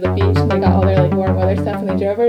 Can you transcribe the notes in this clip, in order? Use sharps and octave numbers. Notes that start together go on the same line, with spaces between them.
F#2
F#2
D3
G3
F#2
F#2
D3
G3
F#2
F#2
D3
G3
F#2